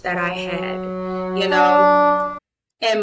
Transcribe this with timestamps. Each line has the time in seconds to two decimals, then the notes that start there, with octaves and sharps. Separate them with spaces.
0.11 F#3
1.50 D4